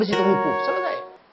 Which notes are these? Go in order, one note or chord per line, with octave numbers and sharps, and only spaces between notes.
F#4 A#4 C#5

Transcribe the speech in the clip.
di situ wukuf. Selesai.